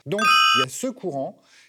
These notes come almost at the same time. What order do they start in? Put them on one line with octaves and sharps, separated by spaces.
G6 D#6 D#7 E6 F#7